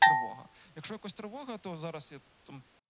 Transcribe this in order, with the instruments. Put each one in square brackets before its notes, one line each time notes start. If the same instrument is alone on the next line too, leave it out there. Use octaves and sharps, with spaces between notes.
[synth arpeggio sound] G5 A5 A#6